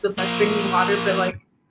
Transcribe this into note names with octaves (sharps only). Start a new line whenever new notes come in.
F3 A#3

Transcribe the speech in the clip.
the best drinking water, but like